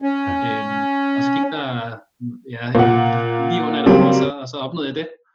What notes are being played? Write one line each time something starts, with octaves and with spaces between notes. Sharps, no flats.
C#4
A#2 F#5
C#3 F#3 G3 A#3 C4